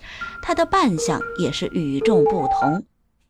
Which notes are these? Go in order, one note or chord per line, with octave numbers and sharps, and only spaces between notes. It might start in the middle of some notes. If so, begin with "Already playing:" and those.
F6
A#4
F6
A4
G#5
G5
F6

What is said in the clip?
她的扮相也是与众不同，